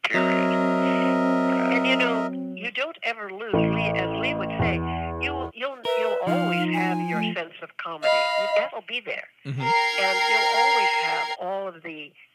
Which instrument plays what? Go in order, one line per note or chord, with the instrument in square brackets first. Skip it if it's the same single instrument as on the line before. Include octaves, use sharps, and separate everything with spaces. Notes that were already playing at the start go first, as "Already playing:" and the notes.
[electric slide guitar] F#3 [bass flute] C4 [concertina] A#4 D#5 E5
[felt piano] A1
E2
[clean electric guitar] A#4 [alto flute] B4 [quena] E5
[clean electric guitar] F3 [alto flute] D#4 [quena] F5
[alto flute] D#4
[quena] G#5
[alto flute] A3
[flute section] D#5 [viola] F5 B5
[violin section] A#4 G5 G#6 C7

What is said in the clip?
Period. And you know, you don't ever lose Lee as Lee would say, you you'll you'll always have your sense of comedy. You, that'll be there. Mm-hmm. And you'll always have all of the